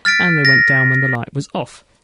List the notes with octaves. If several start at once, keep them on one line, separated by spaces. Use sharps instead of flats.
F6 A6 B6 D7
A#6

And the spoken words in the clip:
and they went down when the light was off.